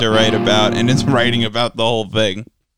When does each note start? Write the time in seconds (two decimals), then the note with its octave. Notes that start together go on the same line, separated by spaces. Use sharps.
0.11 G2 A#2 G3 F4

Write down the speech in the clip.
to write about, and it's writing about the whole thing.